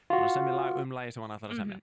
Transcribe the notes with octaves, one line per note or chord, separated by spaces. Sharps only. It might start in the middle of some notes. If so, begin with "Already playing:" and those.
F4 F#4